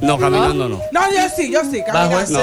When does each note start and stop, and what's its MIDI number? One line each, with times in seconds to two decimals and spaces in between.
0.02 0.17 77
0.17 0.50 66
0.53 0.77 66
0.78 0.89 75
0.96 1.09 81
1.15 1.26 63
1.31 1.41 75
1.47 1.59 65
1.62 1.74 61
1.78 1.92 76
1.94 2.12 75